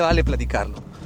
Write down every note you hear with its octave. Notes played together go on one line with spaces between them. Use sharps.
B1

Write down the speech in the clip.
vale platicarlo.